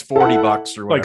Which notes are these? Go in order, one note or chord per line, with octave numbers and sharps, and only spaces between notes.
E4 A4 F#5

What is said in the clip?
40 bucks or whatever.